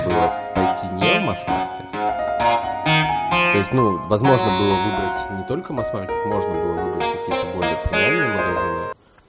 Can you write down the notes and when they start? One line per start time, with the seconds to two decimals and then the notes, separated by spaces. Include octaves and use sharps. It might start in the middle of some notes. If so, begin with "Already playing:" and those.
Already playing: D#5
0.10 G#2
0.24 F5
0.55 F#2 F5
1.01 F3 F5
1.47 F#2 F#5
1.93 G#2
2.09 F5
2.19 D#5
2.28 F5
2.40 A#2 A#5
2.63 F#5
2.86 D#3 F#5
3.03 F#5
3.09 G#5
3.31 F3 C6
3.78 C6
4.24 F#3 A#5
4.47 A#5
4.70 A#5
4.93 F5
5.16 F#5
5.77 D#5
6.09 A#4
6.31 G#4
6.54 G#4
6.77 F#4
7.00 A#3 A#4
7.30 C4 C#5
7.61 A#3 D#5
7.92 G#3 C#5
8.39 C5
8.48 A#4
8.57 C5